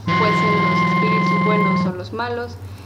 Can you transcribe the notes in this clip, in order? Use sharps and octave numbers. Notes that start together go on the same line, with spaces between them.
E3 F#3 C6